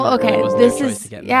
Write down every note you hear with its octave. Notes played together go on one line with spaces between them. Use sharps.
A#2 F3 A3 D4 C5
G2 D3 G3